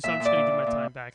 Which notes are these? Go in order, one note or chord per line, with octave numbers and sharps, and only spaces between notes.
A#2 E5
A#2
D5
A#2
A#2
A#2